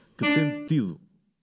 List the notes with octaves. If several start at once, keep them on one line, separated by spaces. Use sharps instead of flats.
D4